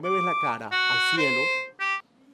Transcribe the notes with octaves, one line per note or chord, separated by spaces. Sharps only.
D6
F#4
C5
G4